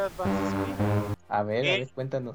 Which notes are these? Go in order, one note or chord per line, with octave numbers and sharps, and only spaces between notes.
G2
G#2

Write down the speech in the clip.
Advance SP? A ver, a ver, cuéntanos.